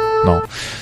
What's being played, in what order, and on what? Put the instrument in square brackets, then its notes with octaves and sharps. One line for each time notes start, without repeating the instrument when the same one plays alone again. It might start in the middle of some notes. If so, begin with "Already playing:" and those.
Already playing: [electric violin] A4